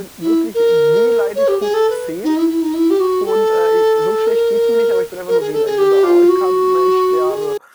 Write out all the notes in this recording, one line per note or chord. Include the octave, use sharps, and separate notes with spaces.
E4
A#4
C#5
G4
G#4
A4
B4
D#4
E4
E4
D#4
E4
G4
F#4
A4
A#4
A#4
G#4
A4
G#4
G4
F4
F#4
G#4